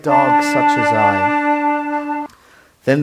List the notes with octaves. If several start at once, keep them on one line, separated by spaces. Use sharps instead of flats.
D4 A5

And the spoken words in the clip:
dog such as I? Then